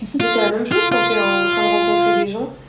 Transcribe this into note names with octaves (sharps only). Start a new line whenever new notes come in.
F4
F4
F4